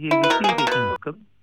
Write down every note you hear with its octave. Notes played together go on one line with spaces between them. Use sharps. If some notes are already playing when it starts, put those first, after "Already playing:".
E4
B4
B2 A#4
G#4
A#3
A#4
B2 B4